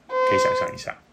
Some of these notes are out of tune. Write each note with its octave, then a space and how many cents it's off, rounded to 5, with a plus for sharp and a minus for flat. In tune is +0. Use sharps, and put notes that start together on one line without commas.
C5 -30